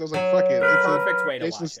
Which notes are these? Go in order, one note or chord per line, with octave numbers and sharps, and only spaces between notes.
F#3
A#4 B4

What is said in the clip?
i was like fuck it it's perfect way to jason watch it.